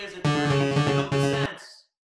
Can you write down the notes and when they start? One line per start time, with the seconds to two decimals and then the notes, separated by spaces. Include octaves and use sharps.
0.25 D3
0.50 C#3
0.76 D3
0.87 C#3
1.13 C#3